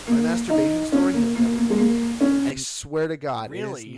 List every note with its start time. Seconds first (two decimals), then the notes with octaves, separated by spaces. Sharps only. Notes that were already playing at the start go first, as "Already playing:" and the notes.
0.07 A#3
0.50 D#4
0.92 C#4
1.14 A#3
1.36 A#3
1.57 A#3
1.70 G#3
1.78 A#3
2.21 C#4